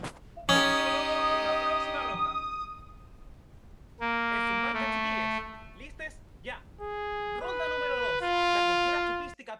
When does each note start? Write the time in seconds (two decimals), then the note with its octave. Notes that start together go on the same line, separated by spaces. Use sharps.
0.49 C#4 D#4 G4 D#5 D#6
4.00 A#3
4.73 A3
6.81 G#4
7.41 B4
8.22 F4